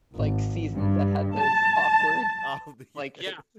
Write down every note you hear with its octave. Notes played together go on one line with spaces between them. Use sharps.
G#1
G2
A5